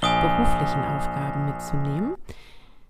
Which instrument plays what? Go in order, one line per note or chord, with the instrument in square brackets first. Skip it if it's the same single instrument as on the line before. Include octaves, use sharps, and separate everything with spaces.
[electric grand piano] A#1 [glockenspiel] G#5 D#6 G7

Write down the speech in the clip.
beruflichen Aufgaben mitzunehmen,